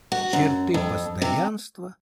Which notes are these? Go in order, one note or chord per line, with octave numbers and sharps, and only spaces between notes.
F#4
F#2
F2
C3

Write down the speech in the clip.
Черты постоянства–